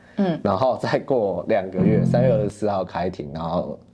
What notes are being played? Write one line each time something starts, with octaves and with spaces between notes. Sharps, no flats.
F#1 C3 F3 A3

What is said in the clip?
嗯，然后再过两个月，三月二十四号开庭，然后